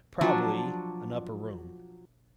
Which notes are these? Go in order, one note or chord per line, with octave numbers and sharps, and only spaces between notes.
F3 F#3 D4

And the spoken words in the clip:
probably an upper room.